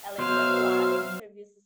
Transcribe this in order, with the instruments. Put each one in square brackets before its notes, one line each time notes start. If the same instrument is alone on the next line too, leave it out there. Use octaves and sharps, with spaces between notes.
[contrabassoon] B2 [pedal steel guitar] F#3 C5 [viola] E5 F5